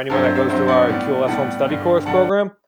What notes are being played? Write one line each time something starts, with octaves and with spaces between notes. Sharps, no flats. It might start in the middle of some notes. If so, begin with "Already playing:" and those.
G2 F#3 C4 A4 C5
C5 E5
C5 E5
G2 F#3 C4 C5 E5
D5 F#5
A2 G3 B3
A2 G3 B3 F#5 A5
G2 D3 G3
D3 G3 F#5 A5